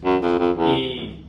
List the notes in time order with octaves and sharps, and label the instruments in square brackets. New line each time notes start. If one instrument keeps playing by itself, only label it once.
[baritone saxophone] F#2
F2
F2
E2